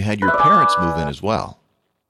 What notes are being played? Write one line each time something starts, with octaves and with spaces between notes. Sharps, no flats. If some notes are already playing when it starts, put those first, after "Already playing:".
B4
E5
D5
G#5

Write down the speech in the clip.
had your parents move in as well.